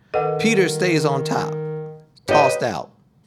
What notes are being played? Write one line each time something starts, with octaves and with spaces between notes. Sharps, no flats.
D#3 A4 B4 D#5 F#5
G4 B4 C#5 D#5 G5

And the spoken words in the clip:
Peter stays on top, tossed out,